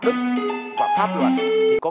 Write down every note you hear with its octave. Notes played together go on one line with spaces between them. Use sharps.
B3
G#4
A5
G#5
F#3
C4
A4